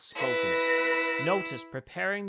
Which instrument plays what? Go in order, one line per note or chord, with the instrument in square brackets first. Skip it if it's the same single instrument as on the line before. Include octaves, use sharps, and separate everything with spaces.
[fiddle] E4 [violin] B4 A#6